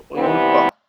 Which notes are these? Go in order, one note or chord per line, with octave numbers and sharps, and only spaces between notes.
C3 E3 G3 B3 C4